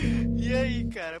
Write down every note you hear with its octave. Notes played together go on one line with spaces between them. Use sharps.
G1 E3 A#3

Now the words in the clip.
E aí, cara?